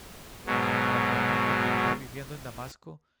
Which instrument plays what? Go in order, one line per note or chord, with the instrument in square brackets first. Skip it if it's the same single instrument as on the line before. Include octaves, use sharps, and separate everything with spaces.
[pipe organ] G#2 B2 F#3